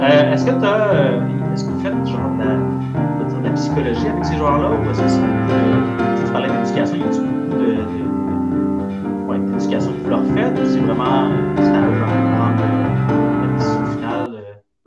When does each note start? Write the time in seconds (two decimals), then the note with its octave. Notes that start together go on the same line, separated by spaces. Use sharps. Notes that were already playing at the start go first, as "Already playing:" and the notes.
Already playing: C3 F3 C4
0.14 C3
0.40 F3 C4
0.66 C3
0.91 D#3 G3
1.17 C3
1.41 D#3 G3
1.67 F2
1.92 C3 G3 A#3
2.17 F2
2.43 C3 G3 A#3
2.69 C3
2.94 D#3 A#3 D4
3.19 C3
3.44 D#3 A#3 D4
3.70 D#2
3.96 D3 F3 A#3
4.21 D#2
4.47 D3 F3 A#3
4.71 A2
4.97 G3 C4 F4
5.22 A2
5.48 G3 C4 F4
5.72 A#2
5.98 G3 A#3 F4
6.23 A#2
6.48 G3 A#3 F4
6.74 D3
7.00 A3 C4
7.25 D3
7.51 A3 C4
7.76 F2
8.01 D3 G3
8.27 F2
8.51 D3 G3
8.78 G2
9.02 D3 G3 A#3
9.28 G2
9.53 D3 G3 A#3
9.79 D2
10.05 D3 G3 C4
10.29 D2
10.55 D3 G3 C4
10.80 D2
11.05 D3 G3 D4 F4
11.30 D2
11.56 D3 G3 D4 F4
11.82 A2
12.07 F3 C4 D#4
12.33 A2
12.58 F3 C4 D#4
12.84 C2
13.08 A#2 A3 D4
13.33 C2
13.60 A#2 A3 D4
13.84 D3
14.09 D4 F4